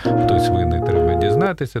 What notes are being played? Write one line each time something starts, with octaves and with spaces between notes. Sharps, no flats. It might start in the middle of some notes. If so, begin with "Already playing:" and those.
A#2 A#3 D#4 F4 C#5
G#4
F4
G#4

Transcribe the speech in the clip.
хтось винний, треба дізнатися.